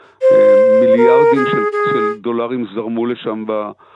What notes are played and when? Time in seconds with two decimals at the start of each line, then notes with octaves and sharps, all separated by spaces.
0.21 C5
0.97 A#4
1.35 G#4
1.72 G#4